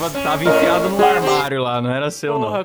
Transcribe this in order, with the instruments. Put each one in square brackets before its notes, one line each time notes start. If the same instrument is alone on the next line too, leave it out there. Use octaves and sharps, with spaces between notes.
[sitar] C#4
[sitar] A2 C#4 [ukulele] A#4 D#5
[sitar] G#3 [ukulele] G#4 F#5
[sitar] C4 G4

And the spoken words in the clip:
Tava, tava enfiado no armário lá, não era seu, Porra, não.